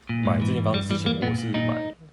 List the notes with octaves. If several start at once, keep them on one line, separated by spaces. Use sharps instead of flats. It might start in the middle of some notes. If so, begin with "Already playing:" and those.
A#2
G#2
E3
G#2
G2 G3
E3 G3
G2 A#3
A#2 B3
A#2
A#2 D#4